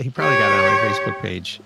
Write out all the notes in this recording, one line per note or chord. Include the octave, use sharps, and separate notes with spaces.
G4 C#5